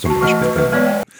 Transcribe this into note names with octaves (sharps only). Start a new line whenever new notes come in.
F#4 A5
E3 A3 D#5
B4
F#3 B4
G#3 B3 C#5 D5
G5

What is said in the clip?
Zum Beispiel, genau.